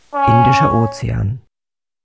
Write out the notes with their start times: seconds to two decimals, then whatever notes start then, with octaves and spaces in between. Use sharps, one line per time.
0.13 C#4